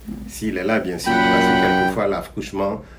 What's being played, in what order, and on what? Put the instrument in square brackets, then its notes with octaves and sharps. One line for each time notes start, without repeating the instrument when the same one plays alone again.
[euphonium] F#2 [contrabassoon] A#2 [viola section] F#5 B5 [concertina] G5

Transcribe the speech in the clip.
S'il est là, bien sûr, parce que quelquefois l'accouchement